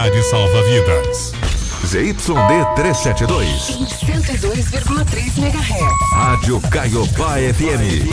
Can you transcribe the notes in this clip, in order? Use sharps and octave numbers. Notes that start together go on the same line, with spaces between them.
B4
D#5 A5 B5 E6
C#6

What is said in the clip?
salva vidas. ZYD 372. Em 102,3 MHz. Rádio Caiobá FM.